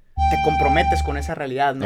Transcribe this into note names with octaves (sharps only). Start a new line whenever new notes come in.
D2 G5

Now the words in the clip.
te comprometes con esa realidad, ¿no?